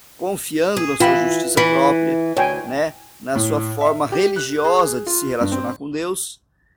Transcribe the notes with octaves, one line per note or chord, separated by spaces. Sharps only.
G#4
E3 F4 G5 B5
E3 B5
D2 C#5 G5 G#5
A2
E5
G4
F#6
G#4
F4
G2
C4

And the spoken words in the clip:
confiando na sua justiça própria, né, na sua forma religiosa de se relacionar com Deus.